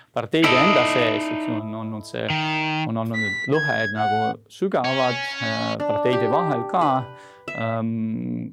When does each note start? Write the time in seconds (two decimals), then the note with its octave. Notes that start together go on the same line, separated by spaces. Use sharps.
0.44 D#4 E4 A4 D5 D#5
2.30 D#3
3.15 B6
3.55 G#6
3.97 F#5
4.84 C#4
5.80 D4
6.13 G4
6.81 B4
7.48 E5